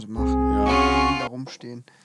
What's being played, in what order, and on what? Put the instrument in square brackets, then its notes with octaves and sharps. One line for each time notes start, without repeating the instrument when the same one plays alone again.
[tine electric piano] C2 C4 [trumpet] G#4
[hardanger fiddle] C#4 F4 [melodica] F#4 C#6